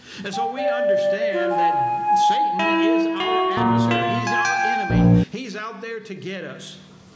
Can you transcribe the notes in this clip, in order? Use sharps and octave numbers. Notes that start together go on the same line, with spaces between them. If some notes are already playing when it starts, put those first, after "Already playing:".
G5
D5
F4
G#5
E4
F#4
A#2
F4
G#5
G5
A#1